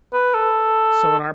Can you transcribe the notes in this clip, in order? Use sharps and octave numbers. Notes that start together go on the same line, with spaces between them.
B4
A4